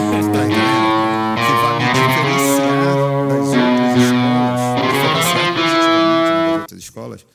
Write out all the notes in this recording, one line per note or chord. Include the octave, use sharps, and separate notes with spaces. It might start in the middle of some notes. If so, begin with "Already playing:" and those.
Already playing: G#2
A2
A#2
B2
C3
C3
C#3
B2
B2
C#3
C3
C#3
D#3
E3
F3
F3
E3